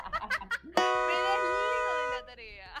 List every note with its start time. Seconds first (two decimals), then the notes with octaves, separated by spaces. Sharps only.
0.77 F#4 B4 D#5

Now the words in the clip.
Me desligo de la tarea.